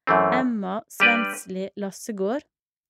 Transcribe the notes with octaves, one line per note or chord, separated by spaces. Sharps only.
F#2 E3 A3 C4
G3 D4 G4 B4 D5